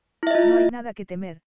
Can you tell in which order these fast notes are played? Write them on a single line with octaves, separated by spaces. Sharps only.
E4 E5 D#5 F4